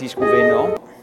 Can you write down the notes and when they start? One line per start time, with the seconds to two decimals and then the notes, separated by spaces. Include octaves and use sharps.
0.17 G4
0.21 G#4 D#5
0.40 A4
0.59 A4